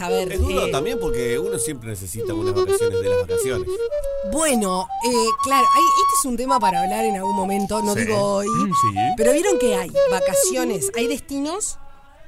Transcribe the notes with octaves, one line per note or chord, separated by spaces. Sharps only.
A#4
F#4
F#4
F#4
G4
A#4
G4
A#4
A#4
F#4
E4
F#4
F#4
G4
A#4
A#4
B4
A#4
G4
F#4
F#4
G4
A#4
D5
C#5
F#5
C#6
A#5
G5
A#5
B5
C#6
C#6
C#6
B5
A#5
G5
F#5
G5
A#5
F#5
G5
A#5
D6
C#6
F#5
D5
B4
C#5
B4
C#5
C#5
F#4
E4
G4
G4
A#4